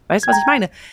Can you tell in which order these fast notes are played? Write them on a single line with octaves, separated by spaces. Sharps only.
G#6 G5 A#5